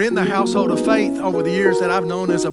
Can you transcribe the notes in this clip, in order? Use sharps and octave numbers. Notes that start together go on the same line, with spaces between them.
F#3
G#3
F#3 A#3
G#3 B3
B3 D#4
C#4 E4
G#4 B4
F#4 A#4
D#4 F#4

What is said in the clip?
in the household of faith over the years that I've known as a